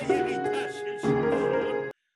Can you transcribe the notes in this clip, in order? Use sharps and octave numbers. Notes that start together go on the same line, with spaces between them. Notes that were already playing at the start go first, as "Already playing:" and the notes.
Already playing: D#2 C#3
F#4
G#4
F1 D#2 C#3 G#4
A#4
G#4 C5
A#4
G#4